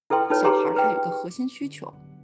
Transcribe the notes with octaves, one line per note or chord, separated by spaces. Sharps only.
E4 A4 B4 G5 C6
D#4 F4 A4 B4 C#5
G4 G#4 B4 A#5 C6 D6
B4 G5